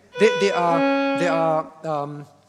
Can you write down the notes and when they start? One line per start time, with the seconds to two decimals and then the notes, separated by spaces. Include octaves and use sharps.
0.15 B4
0.70 C#4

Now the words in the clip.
They, they are, they are, um,